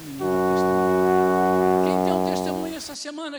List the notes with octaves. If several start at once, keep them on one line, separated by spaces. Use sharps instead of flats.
F#2 F#4